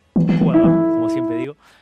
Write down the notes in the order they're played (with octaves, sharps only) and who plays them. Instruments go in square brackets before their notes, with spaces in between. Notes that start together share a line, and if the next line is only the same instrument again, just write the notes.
[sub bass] E3
E3
E3
[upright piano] E4
[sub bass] E3